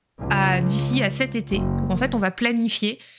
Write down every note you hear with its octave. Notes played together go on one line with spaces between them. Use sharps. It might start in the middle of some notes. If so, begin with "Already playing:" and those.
C#2
F#1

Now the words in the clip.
d'ici à cet été, où en fait on va planifier